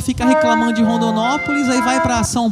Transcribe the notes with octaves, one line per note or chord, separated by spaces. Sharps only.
D#4
F3
F5
E4